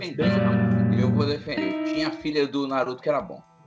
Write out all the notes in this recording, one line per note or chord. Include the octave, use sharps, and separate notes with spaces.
F#2 A#2 F#3 G3 D5
D#4 E4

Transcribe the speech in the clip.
Bem... Eu vou defender. Tinha filha do Naruto que era bom.